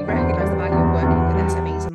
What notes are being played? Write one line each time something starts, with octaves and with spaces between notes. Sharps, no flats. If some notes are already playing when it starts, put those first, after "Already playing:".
Already playing: F1 D3 C5 D5
E2
C5
G3 D5
E2
E2
G3